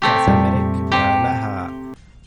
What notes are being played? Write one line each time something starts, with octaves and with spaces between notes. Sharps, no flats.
C3 A3 G4
F2 A#2 G3
C3 G4